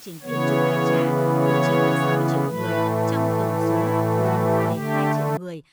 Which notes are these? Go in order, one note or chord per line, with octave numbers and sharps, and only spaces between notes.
C#3 E3 B3 C#5
C#5
A2 E3 A3 B4
E4
F#4
G4
D3 A3 G4